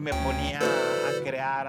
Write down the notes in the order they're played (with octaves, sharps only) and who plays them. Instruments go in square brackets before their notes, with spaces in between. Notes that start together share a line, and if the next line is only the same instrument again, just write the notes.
[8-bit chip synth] D2 G5 [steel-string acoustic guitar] C#4
[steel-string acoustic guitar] E4 F#4 B4 [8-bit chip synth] A4 C5 D5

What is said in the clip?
me ponía a crear,